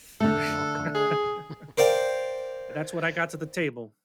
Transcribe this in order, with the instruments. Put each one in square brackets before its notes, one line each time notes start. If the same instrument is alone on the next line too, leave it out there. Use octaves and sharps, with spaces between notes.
[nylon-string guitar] D3 A3 [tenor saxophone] A4
[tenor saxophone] G#4
[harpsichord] A#4 C5 D5 F5 G5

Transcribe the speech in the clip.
You're welcome. but that's what I got to the table.